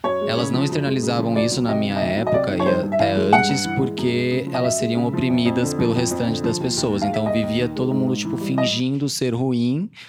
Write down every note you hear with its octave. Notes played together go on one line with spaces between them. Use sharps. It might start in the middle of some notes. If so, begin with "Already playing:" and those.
F#2 C#5
G#3
C#3
F3
F#2
G#3
C#3
F3
D2 D5
F#3
C3 D#5
D#3
D#5
D2 E5
F#3
D#5
C3 D5
D#3
C#5
G2 C5
G2
E5
E3 F5
G#3
G2 F#5
G2
E3
G#3
F#2
G#3
C#3
F3
D#5
F#2 E5
G#3
C#3
F3
F2
F2
D3
F3
F2
F2
D3
F3
D#2
D#2
D#3
F5
G#3 E5
D#2 D#5
D#2
D#3
G#3
G#2
G#2
E3
G3
D#5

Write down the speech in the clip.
elas não externalizavam isso na minha época e até antes, porque elas seriam oprimidas pelo restante das pessoas. Então vivia todo mundo, tipo, fingindo ser ruim,